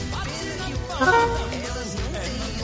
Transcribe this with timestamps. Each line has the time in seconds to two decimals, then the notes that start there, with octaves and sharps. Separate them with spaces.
1.01 C4
1.06 F#4
1.12 A#4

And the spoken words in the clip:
Pena que hoje elas não têm